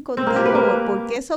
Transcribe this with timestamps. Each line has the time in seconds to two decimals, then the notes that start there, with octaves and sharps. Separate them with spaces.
0.17 C4
0.27 A#3
0.36 G4
0.45 B4
0.55 A#3